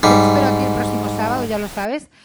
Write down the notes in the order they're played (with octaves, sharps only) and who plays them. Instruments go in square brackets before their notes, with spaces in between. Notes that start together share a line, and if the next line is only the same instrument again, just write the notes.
[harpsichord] G#2 G3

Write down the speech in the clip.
Yo te espero a ti el próximo sábado, ya lo sabes.